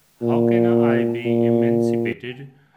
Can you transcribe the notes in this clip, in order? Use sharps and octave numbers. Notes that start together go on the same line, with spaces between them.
A#2
A#2